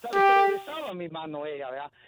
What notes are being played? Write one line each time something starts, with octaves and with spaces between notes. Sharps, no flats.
G4